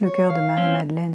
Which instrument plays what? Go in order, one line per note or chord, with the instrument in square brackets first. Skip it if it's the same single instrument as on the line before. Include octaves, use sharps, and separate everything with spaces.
[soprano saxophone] C#5
F5
[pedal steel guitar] C4 C#4 F4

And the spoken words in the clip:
le cœur de Marie-Madeleine